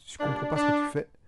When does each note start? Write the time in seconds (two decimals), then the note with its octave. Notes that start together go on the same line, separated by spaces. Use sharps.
0.20 A#2 G3 A#3 D4
0.55 D4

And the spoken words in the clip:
comprends pas ce que tu fais,